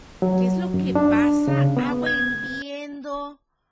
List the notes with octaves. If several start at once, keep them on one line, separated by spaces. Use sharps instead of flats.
F#3
F#2
D4
C#3
B3
G#6